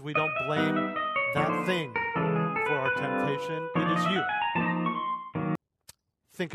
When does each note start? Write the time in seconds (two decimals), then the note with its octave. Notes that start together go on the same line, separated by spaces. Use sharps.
0.15 D#5
0.36 E5
0.56 G3 B3 D#4 F#5
0.76 E5
0.96 D#5
1.16 C#5
1.36 D3 F3 A#3 D#4 C#5
1.49 C5
1.63 B4
1.96 A#4
2.16 C#3 E3 G#3 A4
2.36 G#4
2.56 A4
2.66 B4
2.86 B4
2.96 D3 G3 C4 F4
3.75 F3 A#3 D#4 C#5
3.86 D5
3.96 D#5
4.06 E5
4.16 F#5
4.29 G#5
4.42 A#5
4.55 F3 A#3 D#4 A5
4.66 A#5
4.86 C#6
4.95 C6
5.35 D#3 F#3 A#3